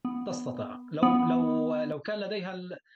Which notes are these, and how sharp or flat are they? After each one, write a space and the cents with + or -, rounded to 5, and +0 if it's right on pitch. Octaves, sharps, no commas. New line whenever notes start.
B3 +5
B3 +5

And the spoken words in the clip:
تستطع. لو لو لو كان لديها